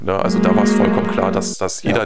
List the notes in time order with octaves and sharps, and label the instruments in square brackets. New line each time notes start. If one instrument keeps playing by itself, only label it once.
[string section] F#3 G#3 A#3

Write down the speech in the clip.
Ne? Also da war es vollkommen klar, dass, dass jeder, ja.